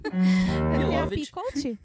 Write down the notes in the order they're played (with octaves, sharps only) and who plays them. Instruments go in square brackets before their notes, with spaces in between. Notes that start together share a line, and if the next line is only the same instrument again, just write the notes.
[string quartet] F#3
D#2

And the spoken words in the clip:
terapia coach?